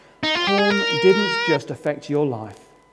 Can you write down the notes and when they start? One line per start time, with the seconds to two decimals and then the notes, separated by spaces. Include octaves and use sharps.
0.23 D#4
0.35 F4
0.47 G4
0.58 G#4
0.70 A#4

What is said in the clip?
porn didn't just affect your life,